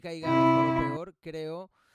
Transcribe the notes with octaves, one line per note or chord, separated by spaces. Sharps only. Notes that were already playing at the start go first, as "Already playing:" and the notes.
C3 E4